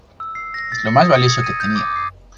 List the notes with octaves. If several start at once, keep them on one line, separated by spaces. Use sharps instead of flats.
E6
C7
A#6
A6
C#7
D#6
C#7
G#6
D#7
G6
D6
C7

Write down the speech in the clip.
Es lo más valioso que tenía.